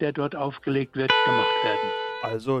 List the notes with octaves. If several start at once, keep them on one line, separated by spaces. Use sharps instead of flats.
A4 B4